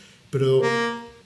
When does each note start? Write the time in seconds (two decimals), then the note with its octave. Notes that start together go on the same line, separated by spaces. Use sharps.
0.62 A#3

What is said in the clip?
pero